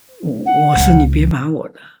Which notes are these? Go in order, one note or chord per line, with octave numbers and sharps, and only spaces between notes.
F#5
C#2 C#3